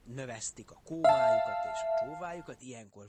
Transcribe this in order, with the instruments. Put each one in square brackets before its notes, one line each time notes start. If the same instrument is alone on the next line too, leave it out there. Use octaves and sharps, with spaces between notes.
[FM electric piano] E5 [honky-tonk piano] F5 A5